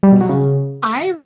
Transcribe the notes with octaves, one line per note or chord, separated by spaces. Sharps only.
G3
B2
F#3
C#3